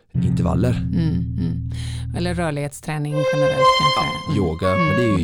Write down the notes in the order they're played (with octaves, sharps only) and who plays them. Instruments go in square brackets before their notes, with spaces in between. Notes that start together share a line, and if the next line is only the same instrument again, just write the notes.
[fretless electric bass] D#1 C3 F3
[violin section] C5
C6
[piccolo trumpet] C#5